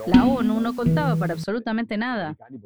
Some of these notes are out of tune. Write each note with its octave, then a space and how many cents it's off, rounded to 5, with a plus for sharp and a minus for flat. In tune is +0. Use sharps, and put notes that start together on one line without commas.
B3 +5
E3 -25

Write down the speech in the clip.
La ONU no contaba para absolutamente nada.